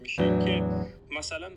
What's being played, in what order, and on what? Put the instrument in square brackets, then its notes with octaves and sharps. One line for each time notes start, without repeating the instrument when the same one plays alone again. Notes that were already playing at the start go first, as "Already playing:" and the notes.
[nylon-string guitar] E2 A2 F#3 D4